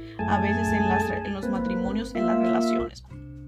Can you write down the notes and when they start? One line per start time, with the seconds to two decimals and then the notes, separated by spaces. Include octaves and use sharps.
0.19 F#2 A3 G#4 G#5 A5
1.43 A#3 C4 B4
2.15 A#3 F4 E5